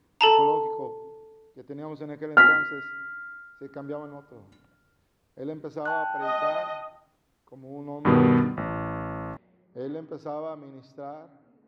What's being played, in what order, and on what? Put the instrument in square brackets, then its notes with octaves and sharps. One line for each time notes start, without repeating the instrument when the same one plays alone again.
[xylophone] A4 A5 A#5
[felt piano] F6 B6
[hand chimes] G5 A5 F#6
[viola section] D#5
[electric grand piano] G2 B2 D#3 G3 B3
A1